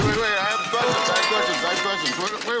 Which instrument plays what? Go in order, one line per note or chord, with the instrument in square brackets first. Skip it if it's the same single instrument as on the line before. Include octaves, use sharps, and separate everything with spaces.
[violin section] D#6
[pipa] G3 A3 B3 [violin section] C6 F6 A6
[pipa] B2 F#4